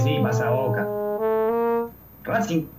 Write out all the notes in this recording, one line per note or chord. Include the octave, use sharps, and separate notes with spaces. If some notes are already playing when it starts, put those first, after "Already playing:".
Already playing: C4
A3
G#3
A3
A#3